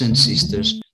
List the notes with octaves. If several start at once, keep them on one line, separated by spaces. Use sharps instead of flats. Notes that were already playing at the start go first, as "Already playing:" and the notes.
C#3 A#3
C#4
A#3
E3
D2 F3
G3
A3